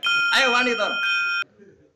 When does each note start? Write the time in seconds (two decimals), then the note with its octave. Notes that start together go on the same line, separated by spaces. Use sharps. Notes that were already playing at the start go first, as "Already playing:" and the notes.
0.03 F6 D#7 G7
1.03 G6 D#7 G7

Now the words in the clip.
Ayo wani to.